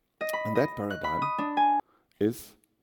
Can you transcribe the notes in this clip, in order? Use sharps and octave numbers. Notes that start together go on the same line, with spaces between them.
D#5
B5
D#5
F#6
B5
D#6
D4
G#5